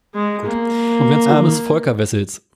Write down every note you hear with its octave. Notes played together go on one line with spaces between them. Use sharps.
G#3
A#3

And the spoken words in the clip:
Gut. Und ganz oben Ähm, ist Volker Wessels.